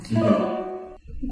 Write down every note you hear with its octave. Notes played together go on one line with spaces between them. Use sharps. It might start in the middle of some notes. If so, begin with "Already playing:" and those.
E4
D#5
D5
C5
F#4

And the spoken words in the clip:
Ujú.